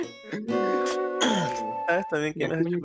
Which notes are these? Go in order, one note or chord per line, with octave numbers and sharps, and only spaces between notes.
C#5
B3 D4 F#4 C5
A5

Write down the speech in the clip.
¿Sabes también quién